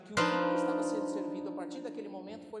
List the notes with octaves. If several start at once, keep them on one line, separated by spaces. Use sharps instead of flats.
F3 D4 D#4 F4 B4 C6